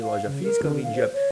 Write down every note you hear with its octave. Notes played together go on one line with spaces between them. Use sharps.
F5
C#3
A#4
D3
F5
C5
C#5